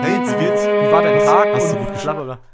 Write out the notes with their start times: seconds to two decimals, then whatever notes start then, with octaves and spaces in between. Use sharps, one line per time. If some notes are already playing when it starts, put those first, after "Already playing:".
Already playing: B3
0.27 G#3
1.67 G3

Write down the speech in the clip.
Hey, geht's? wie geht's? Wie, wie war dein Hast- Tag? hast du gut gesch- bla bla bla.